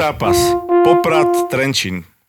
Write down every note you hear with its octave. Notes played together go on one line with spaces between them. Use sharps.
F4
F4
F4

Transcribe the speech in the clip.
zápas. Poprad Trenčín.